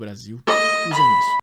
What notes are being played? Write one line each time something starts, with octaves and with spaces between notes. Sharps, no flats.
D#5
B5